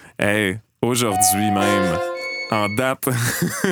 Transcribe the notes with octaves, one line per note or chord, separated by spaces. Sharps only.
D#5 F#5
F4 C5
C#7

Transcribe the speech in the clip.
hey, aujourd'hui même, en date